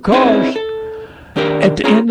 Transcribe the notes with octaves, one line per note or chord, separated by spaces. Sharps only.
C4 C#4 D#4 E4 G#4 B4
A4
D#3 D4 G4 A#4 D5
C#4 F4 G#4 A#5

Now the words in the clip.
cars at the end